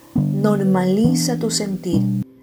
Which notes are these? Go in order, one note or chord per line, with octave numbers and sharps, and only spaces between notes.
D3 G3 B3 D4
E3 B3 D4
B2 G3 D4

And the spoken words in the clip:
Normaliza tu sentir,